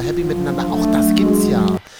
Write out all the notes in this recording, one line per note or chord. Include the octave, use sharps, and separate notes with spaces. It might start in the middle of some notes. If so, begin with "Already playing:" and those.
Already playing: F4
F3 F#3
D4
A3 D4
F#3
G#3 F#4
F#3